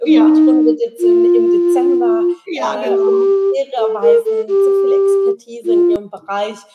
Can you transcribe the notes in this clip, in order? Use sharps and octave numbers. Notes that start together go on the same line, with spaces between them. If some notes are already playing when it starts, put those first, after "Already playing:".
D#4
F4
G4
A4
A#4
A4
G4
F4